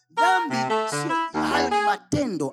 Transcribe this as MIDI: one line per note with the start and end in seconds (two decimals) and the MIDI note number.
0.17 0.43 70
0.51 0.70 48
0.70 0.91 57
0.91 1.04 50
1.08 1.25 64
1.34 1.51 39
1.51 1.64 40
1.71 1.89 68